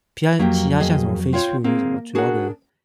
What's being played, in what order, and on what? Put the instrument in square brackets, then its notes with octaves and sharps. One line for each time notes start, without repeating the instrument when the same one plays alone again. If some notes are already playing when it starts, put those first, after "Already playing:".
[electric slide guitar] F2 F#3 [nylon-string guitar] A#3 G4 G5
[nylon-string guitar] D#2 G#4 D#5
C4 F4 C#5
[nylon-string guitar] A#3 [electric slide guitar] C4 G#4
[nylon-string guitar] D4 G#4 A#4 [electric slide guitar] F#4 F#5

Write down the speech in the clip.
其他其他像什么 Facebook 或什么，主要的